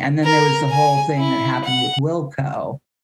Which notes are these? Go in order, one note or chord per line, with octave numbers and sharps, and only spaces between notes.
A#4
G#5
E4
F#5